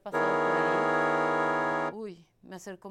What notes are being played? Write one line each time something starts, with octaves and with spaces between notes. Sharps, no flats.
D#3 B3 E4 G#4 A#4 C#5